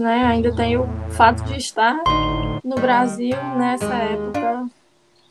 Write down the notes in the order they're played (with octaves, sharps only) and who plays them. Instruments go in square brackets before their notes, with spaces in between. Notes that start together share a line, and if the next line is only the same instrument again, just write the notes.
[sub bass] E2 [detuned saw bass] A2
[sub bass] G#1 [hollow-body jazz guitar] D2 D#4 [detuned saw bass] A2 [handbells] C6
[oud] D#3 G3
C3
D#2 G#3
D4 F4